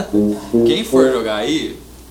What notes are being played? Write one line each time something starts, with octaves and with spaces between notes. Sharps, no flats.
G#2
A#2
C3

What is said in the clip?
Quem for jogar aí,